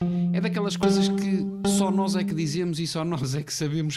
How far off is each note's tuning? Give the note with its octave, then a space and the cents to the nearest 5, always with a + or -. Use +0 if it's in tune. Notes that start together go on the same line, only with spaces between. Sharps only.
F3 +5
G3 +5
G3 +25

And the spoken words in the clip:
é daquelas coisas que só nós é que dizemos e só nós é que sabemos